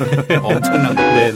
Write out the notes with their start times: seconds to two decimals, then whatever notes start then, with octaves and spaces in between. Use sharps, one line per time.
0.05 B4 A#5
0.29 C2 D5 C6
0.62 F#3 C4 F5
0.97 C#3 C4 D#4 F#4 B4 C#5 G#5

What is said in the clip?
엄청난 겁니다. 네네.